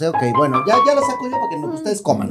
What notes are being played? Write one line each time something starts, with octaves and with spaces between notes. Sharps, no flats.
G#5
C6
D6
C#6
B5
A#5